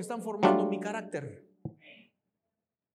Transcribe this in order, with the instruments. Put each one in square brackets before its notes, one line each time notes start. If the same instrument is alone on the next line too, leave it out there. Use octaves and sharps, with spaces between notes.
[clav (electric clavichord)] F#3 G3 A3 D4 F4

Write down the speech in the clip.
están formando mi carácter.